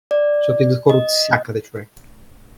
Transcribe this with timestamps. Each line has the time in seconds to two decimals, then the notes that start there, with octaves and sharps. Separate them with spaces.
0.11 D5
0.90 D#5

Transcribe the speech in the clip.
Защото идват хора от всякъде човек.